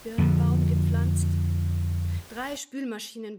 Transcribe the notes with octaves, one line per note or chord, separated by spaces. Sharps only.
F2 D3 F3